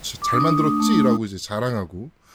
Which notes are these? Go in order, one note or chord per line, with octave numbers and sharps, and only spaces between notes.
D6
D4 D#6
A3
A3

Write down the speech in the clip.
잘 만들었지라고 이제 자랑하고,